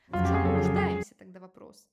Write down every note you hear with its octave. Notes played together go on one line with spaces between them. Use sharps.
F2 C#3 F#3 F4
G4
G#4
A4
G#4
G#4
G#4